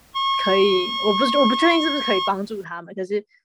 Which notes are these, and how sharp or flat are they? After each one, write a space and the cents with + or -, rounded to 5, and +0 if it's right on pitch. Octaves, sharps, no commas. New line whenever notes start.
C#6 -35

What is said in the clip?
可以，我不是我不确定是不是可以帮助他们，可是